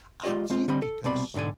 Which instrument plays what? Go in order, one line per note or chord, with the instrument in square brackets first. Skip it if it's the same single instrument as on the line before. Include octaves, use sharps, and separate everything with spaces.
[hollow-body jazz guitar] G#3 F4 G4 D5 D#5
G#3 C4 F4
D3 G3 C4 D#5 B5
A4
C2 B2 C4 D5 B5
B1 G#2 D3 D5 G#5